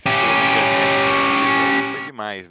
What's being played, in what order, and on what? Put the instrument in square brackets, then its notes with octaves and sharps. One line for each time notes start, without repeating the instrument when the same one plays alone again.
[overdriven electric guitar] C#4 G4